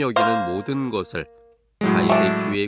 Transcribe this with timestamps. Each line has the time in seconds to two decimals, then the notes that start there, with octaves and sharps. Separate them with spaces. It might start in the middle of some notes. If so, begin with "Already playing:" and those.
0.16 A#3 C5 F5
1.81 A2 F#3 G#3
2.09 A3 D4